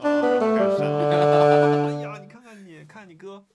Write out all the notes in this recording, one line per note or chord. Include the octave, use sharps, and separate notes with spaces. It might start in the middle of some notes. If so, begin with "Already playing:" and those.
D4
B3
A3
G3
D3